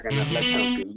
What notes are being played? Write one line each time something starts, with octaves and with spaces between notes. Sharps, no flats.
C#3
D3
E3
B3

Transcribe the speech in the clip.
ganar la Champions,